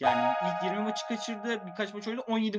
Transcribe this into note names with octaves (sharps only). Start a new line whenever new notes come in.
D#5 F5 F#5 G#5 A#5